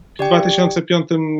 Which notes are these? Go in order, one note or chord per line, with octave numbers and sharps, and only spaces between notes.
G4 D5 G5